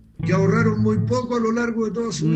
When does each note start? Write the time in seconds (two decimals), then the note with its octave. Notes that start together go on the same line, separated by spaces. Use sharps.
0.19 D#3
0.23 A2 E3
0.41 A2
0.60 A2
0.79 A2
0.97 A2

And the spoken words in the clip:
que ahorraron muy poco a lo largo de toda su mm.